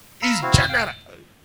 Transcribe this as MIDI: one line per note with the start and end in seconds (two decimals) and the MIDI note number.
0.22 0.40 77
0.22 0.40 82
0.22 0.40 83
0.22 0.40 88
0.42 0.64 60
0.42 0.64 64
0.42 0.64 66
0.42 0.64 77
0.69 0.83 77
0.69 0.83 79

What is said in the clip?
he's general.